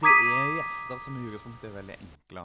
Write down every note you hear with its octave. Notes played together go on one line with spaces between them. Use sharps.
A#5 D6 D#6 G#6 B6 D#7